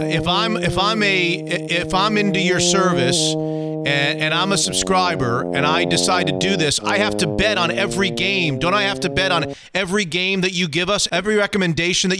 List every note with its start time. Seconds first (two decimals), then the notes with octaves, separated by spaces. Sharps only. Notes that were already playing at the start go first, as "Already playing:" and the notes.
Already playing: D#3
0.25 F3
0.97 D#3
1.70 D#3
2.44 F3
3.17 D#3
4.63 F#2
5.36 F2
6.10 F#2
6.82 G#2
7.56 A#2
8.29 C3
9.02 C#3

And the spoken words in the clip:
If I'm if I'm a if I'm into your service and, and I'm a subscriber and I decide to do this, I have to bet on every game. Don't I have to bet on every game that you give us, every recommendation that